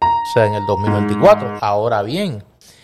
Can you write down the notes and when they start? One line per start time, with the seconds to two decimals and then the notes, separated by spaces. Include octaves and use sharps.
0.02 A#5
0.87 G#2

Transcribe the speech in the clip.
O sea, en el 2024. Ahora bien,